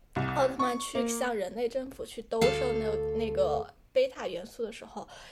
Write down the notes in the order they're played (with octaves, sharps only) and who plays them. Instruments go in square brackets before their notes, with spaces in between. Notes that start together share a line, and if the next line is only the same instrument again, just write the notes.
[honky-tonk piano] C2
C#6
A#3
[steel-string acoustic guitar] D2 A4 F5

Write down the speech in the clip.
奥特曼去向人类政府去兜售那那个贝塔元素的时候。